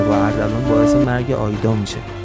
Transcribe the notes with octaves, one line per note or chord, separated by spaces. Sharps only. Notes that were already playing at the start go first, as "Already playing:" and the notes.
Already playing: D4
D4